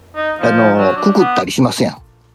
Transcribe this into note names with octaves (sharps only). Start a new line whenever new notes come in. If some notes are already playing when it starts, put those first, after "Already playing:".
D#4
F3
F#3
D4
B3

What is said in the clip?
あのーくくったりしますやん。